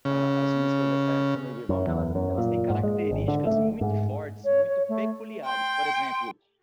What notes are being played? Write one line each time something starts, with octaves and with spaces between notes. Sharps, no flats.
C#3
F#2
E2
F#2
A#2
G#2
G#3
G#1
D3
A3
G#2
C#5
C#5
A3
G5 C6